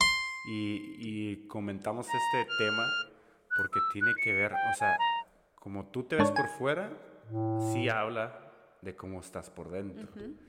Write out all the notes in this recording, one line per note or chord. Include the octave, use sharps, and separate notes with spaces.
C6
A#5
F6
F#6
E6
F#6
C#7
G5
G#5
A#5
G#2 D4 C#5
G#5
A2